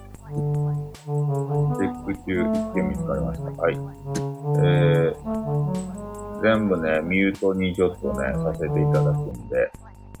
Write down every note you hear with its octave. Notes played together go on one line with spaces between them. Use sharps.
D3
D3
C#3
D3
B3
A3
F#3
E3
E3
C#3
C#3
C#3
D3
A3
D3
F#3
G#3
G#3
E3
D3